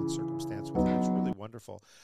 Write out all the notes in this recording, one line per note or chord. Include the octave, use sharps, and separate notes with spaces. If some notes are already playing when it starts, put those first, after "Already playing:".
Already playing: C#3 E3
F#3 B3 D#4